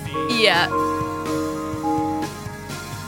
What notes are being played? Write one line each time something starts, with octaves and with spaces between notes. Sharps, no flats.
D#4 A#4 C#5 C#6
D#4 A#4 C#5 C6
D#4 A#4 C#5
D#4 A#4 C#5 G#5